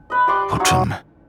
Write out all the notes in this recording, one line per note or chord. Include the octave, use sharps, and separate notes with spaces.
B4 D#5
G4 D5 C6 D6
F#3 D#4 C#5 F5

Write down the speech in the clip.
po czym